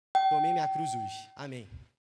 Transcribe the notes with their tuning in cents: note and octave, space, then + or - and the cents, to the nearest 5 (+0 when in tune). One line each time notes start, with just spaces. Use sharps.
G5 -30